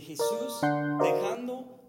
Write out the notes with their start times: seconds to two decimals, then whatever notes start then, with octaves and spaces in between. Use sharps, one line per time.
0.19 A#4 D5
0.62 D3 D4 F#5 C6 G6
0.99 F#4 A#4 C5 D5 D#5 F5